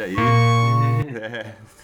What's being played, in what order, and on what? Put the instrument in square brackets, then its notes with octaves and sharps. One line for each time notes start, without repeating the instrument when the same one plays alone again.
[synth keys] A#2 [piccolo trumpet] C#6